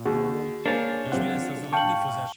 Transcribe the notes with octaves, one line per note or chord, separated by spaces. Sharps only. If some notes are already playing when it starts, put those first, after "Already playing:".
D#2 F#4 G#4
D2 A#3 D4 C5 C#5 G#5 A6
F#3 C4 F4 G4 F#5
F5 G5 A5 C#6 F#7